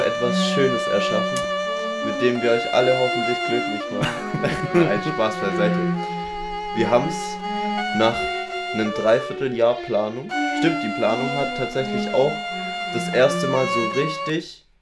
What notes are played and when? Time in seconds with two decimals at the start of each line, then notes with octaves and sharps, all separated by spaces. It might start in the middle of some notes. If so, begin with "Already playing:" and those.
Already playing: D5
0.18 F#3
0.91 F#3
1.63 A3
1.99 C#4
2.35 D4 F5
2.72 F4
3.08 F4
3.44 D4
3.80 B3 D5
4.16 G#3 F#4
4.52 F#3
5.24 F3
5.97 G#4
6.69 F#3
7.41 G#3 G#4
7.78 F#5
8.13 F#4 F5
8.50 F5
8.86 A4 D5
9.22 F#4
9.59 F4
10.30 D4 F#5
10.67 F5
11.03 B3
11.75 G#3 F5
12.48 F#3
12.84 F3
13.20 F3 D5
13.56 F#3 C#5
13.93 C#5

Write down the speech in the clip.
etwas Schönes erschaffen, mit dem wir euch alle hoffentlich glücklich machen. Nein, Spaß beiseite. Wir haben es nach einem Dreivierteljahr Planung, stimmt, die Planung hat tatsächlich auch das erste Mal so richtig